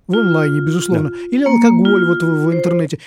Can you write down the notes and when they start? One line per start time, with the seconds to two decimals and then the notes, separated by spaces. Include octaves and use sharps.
0.13 F4
1.46 A#3
1.85 F4
2.52 C5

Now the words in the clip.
В онлайне, безусловно. Да. Или алкоголь вот в, в интернете.